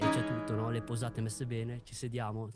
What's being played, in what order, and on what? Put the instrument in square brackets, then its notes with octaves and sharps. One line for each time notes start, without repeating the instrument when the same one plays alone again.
[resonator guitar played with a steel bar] E3 G#3 C#4 D#4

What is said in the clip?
e c'è tutto, no? Le posate messe bene, ci sediamo,